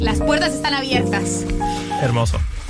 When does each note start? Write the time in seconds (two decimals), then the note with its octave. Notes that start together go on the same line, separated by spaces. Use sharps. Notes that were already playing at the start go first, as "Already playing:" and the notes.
Already playing: F2 D3 G3 A#3
0.21 D#5
0.91 G2 F3 A#3
1.60 G#5
1.90 G#5
1.96 G5